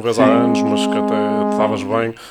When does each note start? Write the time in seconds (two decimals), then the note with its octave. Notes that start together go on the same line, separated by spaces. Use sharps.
0.19 G#3 C4